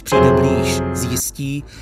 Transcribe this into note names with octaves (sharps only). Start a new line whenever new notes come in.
F2 C3 F#3 G#4 C5